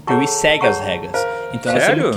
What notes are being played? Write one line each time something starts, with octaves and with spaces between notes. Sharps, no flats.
G#4 A4 C#5 F#5 A#5 C#6
G#4 C#5 F#5 A#5 C#6
A#4 C5 F5 A5
C5 F5 A5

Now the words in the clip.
Piuí segue as regras. Então nós Sério? temos